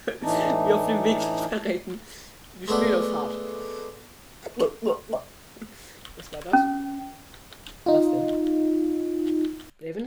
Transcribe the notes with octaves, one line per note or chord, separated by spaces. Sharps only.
A2 E3 D4 D#4
G#3 A3 B3 D4 D5
C#4
D#4 F4